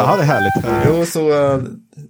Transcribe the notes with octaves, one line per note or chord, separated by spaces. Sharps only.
B4
G5
C#2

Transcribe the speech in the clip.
Ja, det är härligt. härligt. Jo, så uh,